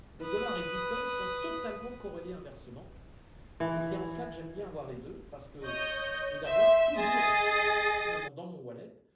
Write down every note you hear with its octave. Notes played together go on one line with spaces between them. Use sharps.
B4 D#6
E3
C#5 D#5 G6
E5 C6
G#4 D#5 D#6 A6